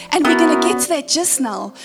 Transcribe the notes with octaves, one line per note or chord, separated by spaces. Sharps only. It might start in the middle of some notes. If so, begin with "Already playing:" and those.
B3 C#4 E4 F#4 A#4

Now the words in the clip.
And we're going to get to that just now.